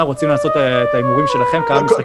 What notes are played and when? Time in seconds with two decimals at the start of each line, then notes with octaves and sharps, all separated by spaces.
0.17 D5
0.45 D#5
0.73 D5
1.02 C#5
1.30 B4
1.58 A#4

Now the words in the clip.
רוצים לעשות אה, את ההימורים שלכם, כמה כל- משחקים...